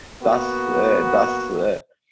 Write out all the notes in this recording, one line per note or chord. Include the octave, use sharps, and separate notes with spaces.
A#3 B3 F#4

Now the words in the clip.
das, äh, das, äh,